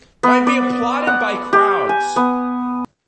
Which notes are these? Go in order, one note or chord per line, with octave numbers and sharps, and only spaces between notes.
B3
D5
F#5
G4
G#5
B3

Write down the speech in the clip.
might be applauded by crowds.